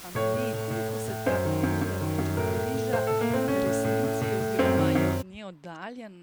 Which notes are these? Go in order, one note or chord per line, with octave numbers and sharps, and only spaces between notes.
A2 C#5
A2
A2
A2
A2
A2
F#2 C5
D#3
F#2
F#2
D#3
F#2
A2 A#4
A2
A2
A2 C5
A2 A4
A#3
A2 C4
A2 C#4
A2
A2
A2
A2
A2
F#2 C4
D#3
F#2